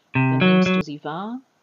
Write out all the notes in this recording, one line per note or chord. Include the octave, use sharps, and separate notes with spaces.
C3
F#3
F#3